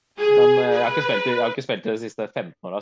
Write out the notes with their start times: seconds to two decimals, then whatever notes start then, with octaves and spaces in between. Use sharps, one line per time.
0.18 G#4
0.72 B4